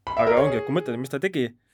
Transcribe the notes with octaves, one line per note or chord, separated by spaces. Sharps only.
B5
E5
A#4
C#5
G#4